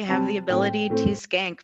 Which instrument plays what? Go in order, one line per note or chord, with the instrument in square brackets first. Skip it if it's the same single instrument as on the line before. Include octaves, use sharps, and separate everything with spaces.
[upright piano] C3 G3 C4 A5
A2 A3 C4 G5
A2 A3 C4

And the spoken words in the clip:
have the ability to skank,